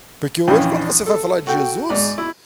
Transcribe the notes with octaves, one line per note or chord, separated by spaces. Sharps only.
A#1 E2 E3 C#4 G5
A4
F#4 A4 G5
G#2 D5
E4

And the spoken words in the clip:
porque hoje, quando você vai falar de Jesus,